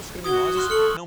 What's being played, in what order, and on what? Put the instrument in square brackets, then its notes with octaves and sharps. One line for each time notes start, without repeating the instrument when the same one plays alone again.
[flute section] F#4 [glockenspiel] D#6 G#6 G7
[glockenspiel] C6 F6 F#6
[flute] A4 [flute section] C#6 [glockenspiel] F6 C#7 F#7